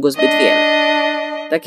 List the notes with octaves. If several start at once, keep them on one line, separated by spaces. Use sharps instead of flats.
D4 D#5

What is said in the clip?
go zbyt wiele. Tak